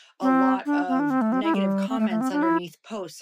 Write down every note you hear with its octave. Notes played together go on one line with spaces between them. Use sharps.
C4
D4
C4
D4
C4
A3
C4
E4
G3
C4
A3
A3
C4
D4
E4